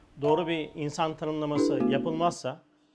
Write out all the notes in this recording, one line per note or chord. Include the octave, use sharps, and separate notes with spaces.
E5 F#5 A#5
D4 E4 G4 A4 B4
A3 B3 F#4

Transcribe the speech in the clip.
doğru bir insan tanımlaması yapılmazsa,